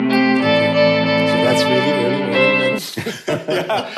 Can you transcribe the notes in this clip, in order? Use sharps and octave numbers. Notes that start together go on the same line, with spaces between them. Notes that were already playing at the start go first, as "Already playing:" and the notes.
Already playing: C3 A3 C4
G4 C5
A2 E3 C4 A4 D5
A4 D5
A4 D5
C3 G3 D4
C5 E5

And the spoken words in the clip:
Okay. So that's really early warning then.